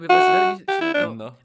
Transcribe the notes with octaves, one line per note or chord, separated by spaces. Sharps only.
F#4
G4
E4
D4